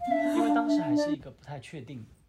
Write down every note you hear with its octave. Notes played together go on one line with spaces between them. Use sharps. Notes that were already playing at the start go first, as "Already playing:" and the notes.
F5
C4
D4 E5
F5
E5
D5